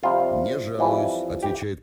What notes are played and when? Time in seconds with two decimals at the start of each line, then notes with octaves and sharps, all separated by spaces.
0.03 F2 C3 G3 C4 F4
0.79 F2 E3 G3
1.43 G4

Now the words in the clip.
«Не жалуюсь»,— отвечает